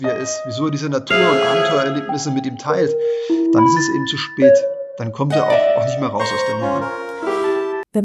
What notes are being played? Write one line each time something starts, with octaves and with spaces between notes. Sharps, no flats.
D#5
A2 F3 G#4 E5 F5
G5
A#4
E4
B5
A6
C#5
D#5 F#5
D5 E5
C5 A#5 C#6
C#4 F4
A#4
E4 G4
A5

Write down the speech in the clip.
wie er ist, wieso er diese Natur- und Abenteuererlebnisse mit ihm teilt, dann ist es eben zu spät. Dann kommt er auch, auch nicht mehr raus aus der Nummer. Wenn